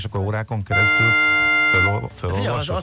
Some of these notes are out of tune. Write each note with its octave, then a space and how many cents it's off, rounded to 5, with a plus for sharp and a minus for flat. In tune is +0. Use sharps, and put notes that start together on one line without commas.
D#3 -45 F5 +0